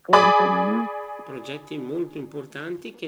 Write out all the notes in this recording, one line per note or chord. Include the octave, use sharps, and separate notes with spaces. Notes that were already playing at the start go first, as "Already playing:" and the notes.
G#4 D5 G#5 B5 D6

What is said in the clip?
contano, no? Progetti molto importanti che